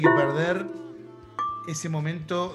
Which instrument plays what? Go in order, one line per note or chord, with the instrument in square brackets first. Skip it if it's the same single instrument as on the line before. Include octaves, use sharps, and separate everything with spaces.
[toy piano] E4 F4 G4 C5 E5
D6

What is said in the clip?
que perder ese momento